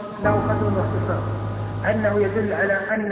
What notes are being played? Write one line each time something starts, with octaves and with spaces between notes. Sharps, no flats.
G#1 E2 A2 D4 G#4 D6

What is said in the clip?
له قدر واختصاص أنه يدل على أن